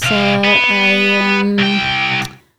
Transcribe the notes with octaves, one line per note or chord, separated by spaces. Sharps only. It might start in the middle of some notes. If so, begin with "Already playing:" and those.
C3 F5
B3
C2 G5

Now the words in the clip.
uh, ei, um,